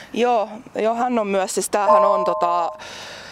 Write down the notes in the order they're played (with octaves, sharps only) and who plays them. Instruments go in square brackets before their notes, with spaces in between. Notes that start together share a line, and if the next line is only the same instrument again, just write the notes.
[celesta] D#5 A5 C6